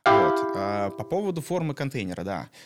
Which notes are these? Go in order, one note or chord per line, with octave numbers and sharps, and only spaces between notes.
E4 G4 F5